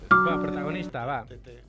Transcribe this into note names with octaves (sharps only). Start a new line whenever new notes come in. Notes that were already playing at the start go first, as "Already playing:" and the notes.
F#3 D6 F6
D4